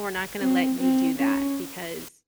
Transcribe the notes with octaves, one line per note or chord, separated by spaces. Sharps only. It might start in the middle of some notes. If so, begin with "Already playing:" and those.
C4
C4
C#4